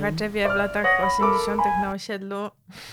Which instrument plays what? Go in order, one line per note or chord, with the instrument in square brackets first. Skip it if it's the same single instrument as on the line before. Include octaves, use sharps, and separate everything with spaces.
[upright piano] D5 F6
[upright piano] C#5 F#5 D#6 [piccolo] A#6
[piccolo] B5
[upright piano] A4 A#4 D6
[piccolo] G#5 [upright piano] B5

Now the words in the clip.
Sochaczewie w latach 80. na osiedlu.